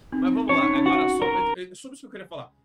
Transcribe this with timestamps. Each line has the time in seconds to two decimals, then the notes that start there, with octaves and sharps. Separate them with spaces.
0.12 C4 D#4
0.49 C#4 C#5
0.62 D#4
0.76 C#4
0.86 F#4
1.22 A#4